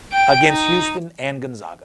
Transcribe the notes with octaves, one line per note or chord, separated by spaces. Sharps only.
G5 D7
D#4